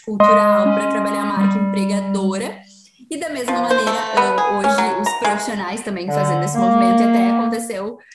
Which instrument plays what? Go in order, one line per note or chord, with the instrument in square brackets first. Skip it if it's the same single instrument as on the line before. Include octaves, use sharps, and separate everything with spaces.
[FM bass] G#3 [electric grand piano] D#5 C6
[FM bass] C#4
G3
[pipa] F3
C5
A3
B3
G#4
C#4
F#3
A#5
G#3
[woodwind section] D3
A#3